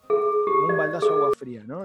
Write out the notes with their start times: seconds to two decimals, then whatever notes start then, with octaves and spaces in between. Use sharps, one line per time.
0.10 G#4
0.47 G4
0.69 D5
1.02 G#4